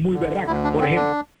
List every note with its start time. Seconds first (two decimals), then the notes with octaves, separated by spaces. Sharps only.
0.13 D3
0.47 D2 E4
0.64 D4
0.79 D3 C4
0.96 D4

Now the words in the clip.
muy berraca. Por ejemplo,